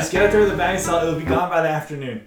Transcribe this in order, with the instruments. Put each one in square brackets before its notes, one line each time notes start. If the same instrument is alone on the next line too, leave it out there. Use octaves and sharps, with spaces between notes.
[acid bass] E1 [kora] D#4 G4 G#4
[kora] E4
[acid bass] F2 [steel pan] C4 C#4 G4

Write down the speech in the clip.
Just get out there with a bag of salt. It'll be gone by the afternoon.